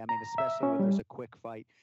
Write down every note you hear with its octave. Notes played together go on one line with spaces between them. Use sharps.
A#5
E5
C#4
G3